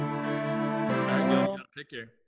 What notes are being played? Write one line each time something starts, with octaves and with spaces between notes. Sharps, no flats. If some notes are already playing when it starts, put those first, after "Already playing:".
Already playing: D3 A3 E4
D3 A3 E4
C3 G3 C4 E4